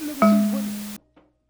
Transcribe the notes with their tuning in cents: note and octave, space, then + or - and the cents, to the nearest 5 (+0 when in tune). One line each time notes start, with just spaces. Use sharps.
G#3 -5